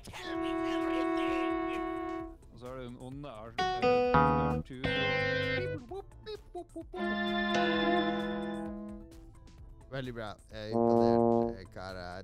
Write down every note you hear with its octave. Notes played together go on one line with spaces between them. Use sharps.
E4 F#4
F#4
B3
D#2 C#3
G1 G#2 C4 B4
G#3 F4 A6
E3
A#2